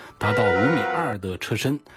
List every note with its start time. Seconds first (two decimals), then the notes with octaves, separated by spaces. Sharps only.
0.23 A#4 B4 F#5
0.55 F#3 C4 F4